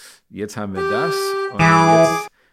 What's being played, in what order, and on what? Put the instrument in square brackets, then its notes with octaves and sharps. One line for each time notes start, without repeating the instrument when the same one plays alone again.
[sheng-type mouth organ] G4
[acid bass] E3 [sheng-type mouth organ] G#4 D6